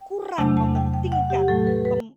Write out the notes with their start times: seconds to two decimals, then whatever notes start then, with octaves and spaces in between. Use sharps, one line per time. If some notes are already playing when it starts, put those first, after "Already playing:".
Already playing: G5
0.38 E2 C3 F#3 A3 D4 A5
0.57 A5
0.75 G5
0.94 G5
1.12 F#5
1.30 G4
1.48 A2 F#3 A3 A4
1.67 B4
1.85 B4